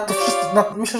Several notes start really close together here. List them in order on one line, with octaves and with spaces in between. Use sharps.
G4 D5 C#5 F4 F5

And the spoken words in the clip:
to wszystko, na, myślę,